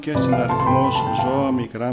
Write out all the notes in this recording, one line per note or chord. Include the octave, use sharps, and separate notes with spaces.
C2 C3 F3 B4 D5
D5 F5
A5 C6
C6
G5 B5
B5
A5
G5
F5 A5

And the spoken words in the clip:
και στην αριθμός ζώα μικρά